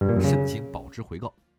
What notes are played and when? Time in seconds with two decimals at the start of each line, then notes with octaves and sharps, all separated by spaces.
0.01 G2
0.09 A#2
0.16 F#2
0.24 C#3